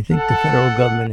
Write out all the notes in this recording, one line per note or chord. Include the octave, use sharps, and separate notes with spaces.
A4 F#5